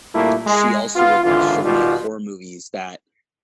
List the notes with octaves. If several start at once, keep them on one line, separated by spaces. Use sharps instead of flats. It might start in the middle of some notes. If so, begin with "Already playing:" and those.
A#2 G3 A3 A#3 D4 E4
G#3
B3 F4
G#1 D3 E3 F4
B2 D#3 G3 F4